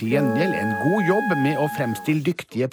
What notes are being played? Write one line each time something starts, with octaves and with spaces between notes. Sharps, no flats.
G#3 A4 C#5 G#5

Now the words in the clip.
til gjengjeld en god jobb med å fremstille dyktige